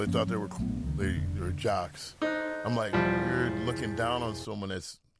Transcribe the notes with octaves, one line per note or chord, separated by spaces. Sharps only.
G2 F3 A#3 C#4
F#3
A#1 A3 B3
C#2 D#3
D#1 E2 A3
F1 F2 D3
D#4 A4 C5 F#6
E1 E2 F3 G3 G6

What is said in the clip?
They thought they were cool. They they were jocks. I'm like, you're looking down on someone that's